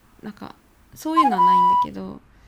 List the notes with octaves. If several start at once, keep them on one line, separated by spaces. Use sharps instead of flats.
C6
G#5
F#5
B5